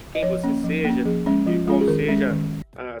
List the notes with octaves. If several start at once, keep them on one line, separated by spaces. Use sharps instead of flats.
D#5
F3 C#5
A#3 C#4
F3
A#3 C#4
F3 G#4
G#3 C#4
F3 F4
G#3 C#4 F4
G#4
D#3 A#4
G#3 C#4
D#3